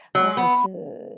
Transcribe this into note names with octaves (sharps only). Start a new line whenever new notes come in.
F#3
B3